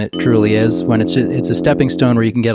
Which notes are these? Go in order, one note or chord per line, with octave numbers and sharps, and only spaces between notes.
F2 D#4